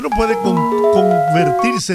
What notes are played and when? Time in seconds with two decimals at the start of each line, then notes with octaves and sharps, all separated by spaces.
0.12 G#5
0.30 A#4
0.45 A#3
0.57 B5
0.72 G#4
0.84 E5
0.96 F5
1.11 F5
1.28 F5
1.39 F#4
1.59 C#6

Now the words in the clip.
no puede convertirse